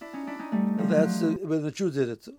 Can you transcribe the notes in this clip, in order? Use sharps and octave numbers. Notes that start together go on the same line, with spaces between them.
D4 E4
C#4 D#4
D4 E4
C#4 D#4
G3 A3
F3 G3
F#3
F3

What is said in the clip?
That's uh, when the Jew did it.